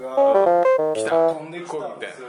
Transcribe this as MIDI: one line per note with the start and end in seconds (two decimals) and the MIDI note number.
0.17 0.31 61
0.34 0.41 55
0.46 0.60 53
0.65 0.73 72
0.78 0.93 51
0.95 1.06 45
1.11 1.28 52